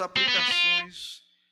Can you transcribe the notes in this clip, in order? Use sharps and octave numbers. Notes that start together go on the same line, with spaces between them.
C4
B3
B3
F4